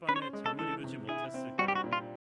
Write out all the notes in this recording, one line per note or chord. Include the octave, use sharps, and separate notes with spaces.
C#4 B4
C#5
C5
G#3
A4
E3 A4
C3
E4 G#4
C4
G3 F#4
G4
F#4
A#2
F4